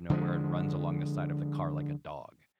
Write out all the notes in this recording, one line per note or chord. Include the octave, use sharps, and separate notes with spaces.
D3 F3 G#3